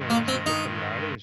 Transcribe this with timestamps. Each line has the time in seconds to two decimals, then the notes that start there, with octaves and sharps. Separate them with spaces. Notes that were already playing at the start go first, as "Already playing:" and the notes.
Already playing: G2 D#3 G#3
0.10 A#3
0.28 C4
0.46 D#4